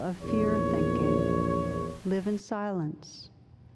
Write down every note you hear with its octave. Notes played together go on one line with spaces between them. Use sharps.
A#1 E2 C#5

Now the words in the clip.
of fear thinking. Live in silence.